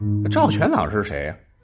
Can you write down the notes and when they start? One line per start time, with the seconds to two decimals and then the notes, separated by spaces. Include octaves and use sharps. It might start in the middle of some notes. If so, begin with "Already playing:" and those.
Already playing: G#2
0.38 G#2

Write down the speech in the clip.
赵玄朗是谁呀？